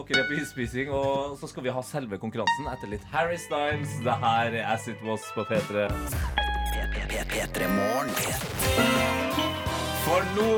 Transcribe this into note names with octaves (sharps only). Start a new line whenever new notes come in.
F#5
A#5
G#2 D3 D#3
G#5
C4 D#5
C3 A#3 E6 F6 B6 F7
D#4 F#7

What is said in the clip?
dere er på isspising, og så skal vi ha selve konkurransen etter litt Harry Styles. Det her er As It Was på P3. For nå